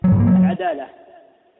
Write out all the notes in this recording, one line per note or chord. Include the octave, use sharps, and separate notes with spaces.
F#3
G#2
A#3
F#3